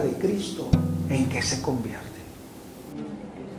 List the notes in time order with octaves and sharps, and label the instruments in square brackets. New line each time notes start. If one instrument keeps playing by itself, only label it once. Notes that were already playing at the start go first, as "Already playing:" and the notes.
[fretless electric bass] F#2 D#3 F3 B3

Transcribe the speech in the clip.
de Cristo, ¿en qué se convierte?